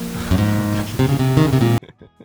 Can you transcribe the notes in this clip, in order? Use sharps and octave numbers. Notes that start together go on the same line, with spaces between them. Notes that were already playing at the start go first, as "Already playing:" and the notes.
Already playing: F3 A#3
F#2
G#2
C3
C#3
C3
D#3
C#3
C3
A#2 G#3 C4 F4